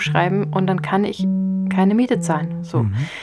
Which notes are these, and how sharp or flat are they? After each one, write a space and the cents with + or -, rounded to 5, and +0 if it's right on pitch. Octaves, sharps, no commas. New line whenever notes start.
D3 +45
F#3 +45
E3 +45